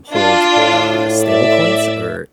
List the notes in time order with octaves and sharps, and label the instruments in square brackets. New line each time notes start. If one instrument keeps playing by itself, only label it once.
[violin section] D4 F4
[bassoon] A2
[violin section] D5 E5